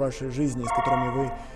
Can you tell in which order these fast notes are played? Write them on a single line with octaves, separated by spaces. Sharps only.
C#6 F5 A#5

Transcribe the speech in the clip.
вашей жизни, с которыми вы